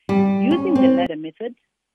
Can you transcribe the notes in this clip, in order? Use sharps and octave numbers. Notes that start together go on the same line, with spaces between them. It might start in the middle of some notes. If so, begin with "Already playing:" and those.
G3
C#4
C4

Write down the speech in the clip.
Using the ladder method,